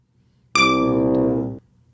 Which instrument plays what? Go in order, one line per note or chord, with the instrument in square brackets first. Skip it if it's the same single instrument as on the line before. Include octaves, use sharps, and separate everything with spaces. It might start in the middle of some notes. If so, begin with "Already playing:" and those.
[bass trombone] C2 [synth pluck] D6